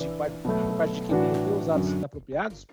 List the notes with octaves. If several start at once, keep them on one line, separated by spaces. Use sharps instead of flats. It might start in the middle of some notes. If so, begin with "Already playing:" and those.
Already playing: E3 D4 B4 D5
B2 F#3 A3
A2 E3 D4 F#4
F#2 D3 F#3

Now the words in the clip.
de, por parte de quem cometeu os atos inapropriados,